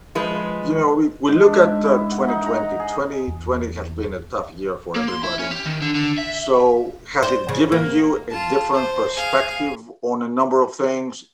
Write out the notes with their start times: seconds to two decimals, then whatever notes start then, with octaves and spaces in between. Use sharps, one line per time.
0.15 F3 G#3 B4
1.28 G#2
1.41 D4
1.53 E5
1.84 E4
2.12 F#5
2.28 D#4
2.46 A#5
2.80 G#4
3.27 E2
4.96 A#3
5.09 C6
5.24 E4
5.39 C#4
5.51 G4
5.65 D#3
5.82 D3
5.95 D3
6.19 E5
7.23 C5
7.49 C#3
7.72 A#3
8.31 F4 A5
8.72 C5
9.14 G#4 F5